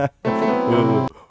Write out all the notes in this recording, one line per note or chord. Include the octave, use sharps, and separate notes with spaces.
F#3 A3 C4 E4
A3
B3
C3